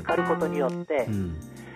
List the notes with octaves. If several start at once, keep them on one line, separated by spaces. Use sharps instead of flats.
F4
F3 F#4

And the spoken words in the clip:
図ることによって、うん。